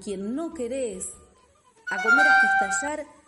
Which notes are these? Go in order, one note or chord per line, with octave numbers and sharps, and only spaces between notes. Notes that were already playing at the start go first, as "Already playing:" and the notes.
F#6
F#5
F6
G5